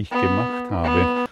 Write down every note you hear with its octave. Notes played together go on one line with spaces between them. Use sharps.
B3
B3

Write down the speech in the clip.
ich gemacht habe